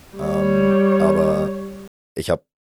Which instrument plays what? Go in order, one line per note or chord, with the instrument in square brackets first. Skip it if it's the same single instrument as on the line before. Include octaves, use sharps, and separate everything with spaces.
[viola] G3 C#5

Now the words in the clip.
Ähm, aber ich habe